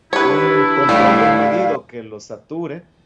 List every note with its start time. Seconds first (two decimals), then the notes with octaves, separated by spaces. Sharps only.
0.13 E3 D4 E4 G4 B4 C#5
0.89 A2 G3 F5